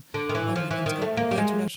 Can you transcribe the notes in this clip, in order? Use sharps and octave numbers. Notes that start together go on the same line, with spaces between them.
D3
D#3
E3
F3
E3
D#3
A3
A#3
G3
G#3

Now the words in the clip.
mm. allmennkunnskap. Og jeg tror det er